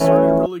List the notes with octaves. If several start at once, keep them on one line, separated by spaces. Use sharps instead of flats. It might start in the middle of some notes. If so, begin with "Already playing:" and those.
Already playing: E3 A3 C#4